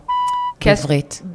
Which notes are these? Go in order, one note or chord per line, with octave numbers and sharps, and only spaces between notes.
B5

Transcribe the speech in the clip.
קש- בעברית.